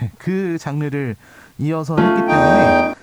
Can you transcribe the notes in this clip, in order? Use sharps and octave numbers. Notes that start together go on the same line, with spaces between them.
A3 C#4 F4
E2 D#4 G5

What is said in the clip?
그 장르를 이어서 했기 때문에